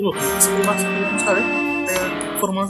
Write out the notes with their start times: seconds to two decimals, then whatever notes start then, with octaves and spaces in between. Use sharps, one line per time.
0.15 F#3 G3 A#3 D#4 G4
0.61 E7
1.05 D4 F4
2.02 D3 E3 G#3